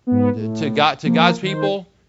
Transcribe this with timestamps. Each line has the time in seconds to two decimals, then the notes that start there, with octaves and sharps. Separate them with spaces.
0.07 G#2 B3
0.35 A2
1.04 F3 A#3
1.42 D#3 C5